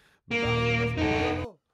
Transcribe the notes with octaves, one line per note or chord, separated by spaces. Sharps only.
A#3
D#1 A#2
D#1 F#2 D#4 A4
F1 D4